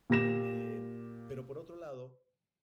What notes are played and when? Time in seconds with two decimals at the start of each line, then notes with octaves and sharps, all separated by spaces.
0.10 A#2 G4 A#6 E7